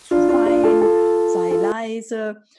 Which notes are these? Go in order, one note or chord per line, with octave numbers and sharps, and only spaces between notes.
D4 F4
D4 F4
D4 F4
F4 A4
F4 A4
F4 A4